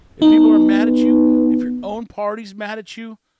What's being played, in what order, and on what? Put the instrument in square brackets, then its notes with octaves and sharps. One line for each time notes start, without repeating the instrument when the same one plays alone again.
[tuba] B3 [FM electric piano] D#4